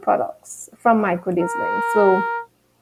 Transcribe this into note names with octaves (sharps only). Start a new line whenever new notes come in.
A#4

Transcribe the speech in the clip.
products from microdieseling. So